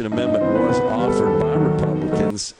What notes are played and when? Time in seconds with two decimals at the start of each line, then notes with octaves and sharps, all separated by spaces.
0.12 G2 D#4 D#5
0.26 D#4 D#5
0.40 E3 B3 C4 C5
0.55 B3 B4
0.69 B2 B3 B4
0.87 B3 B4
0.98 G3 B3
1.07 A4
1.26 D#2 A4
1.54 D#3 F#3
1.83 B2
2.01 D#4 D#5
2.11 F#3 A3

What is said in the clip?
an amendment was offered by Republicans,